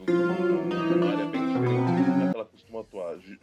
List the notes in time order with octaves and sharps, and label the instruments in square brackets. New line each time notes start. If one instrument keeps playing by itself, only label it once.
[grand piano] F3 [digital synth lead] F4
[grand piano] F3
F#3
E3
F3
[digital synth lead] D#4
[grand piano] E3
F3
[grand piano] E3 [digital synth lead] D4
[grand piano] E3 [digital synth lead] C4
[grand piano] B2
[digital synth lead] B3
[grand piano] C3
[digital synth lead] F3
[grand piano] C#3 [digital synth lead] F#3
[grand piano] C3
C#3